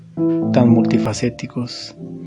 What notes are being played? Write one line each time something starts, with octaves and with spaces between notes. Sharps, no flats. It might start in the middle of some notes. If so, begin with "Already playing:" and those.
E3 E4
A2
E3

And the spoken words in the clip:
tan multifacéticos,